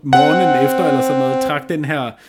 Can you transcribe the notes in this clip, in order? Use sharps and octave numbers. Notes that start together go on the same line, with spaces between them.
C4 F#5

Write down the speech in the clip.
morgenen efter, eller sådan noget, trak den her